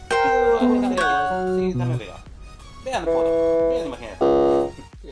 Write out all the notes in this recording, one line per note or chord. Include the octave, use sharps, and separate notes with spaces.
A#4 C5 G5
B3
C#5 F#5 G6
F#3
B2
E3
C#2